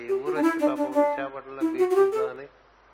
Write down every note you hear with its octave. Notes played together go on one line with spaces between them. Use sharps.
G4
F#4
D4
E4
D4
D4
D4
E4
F#4
F#4
G4
A4